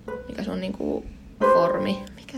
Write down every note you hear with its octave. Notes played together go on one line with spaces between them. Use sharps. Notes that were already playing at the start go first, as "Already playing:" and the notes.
B4
D4 G4 B4 C5